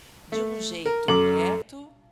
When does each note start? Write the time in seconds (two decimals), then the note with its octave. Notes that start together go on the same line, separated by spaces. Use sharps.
0.32 A3
0.86 A#4
1.08 F#2 A4 D6